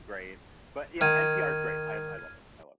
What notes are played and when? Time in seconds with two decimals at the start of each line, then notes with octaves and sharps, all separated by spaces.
1.01 D#3 F6 G#6 D#7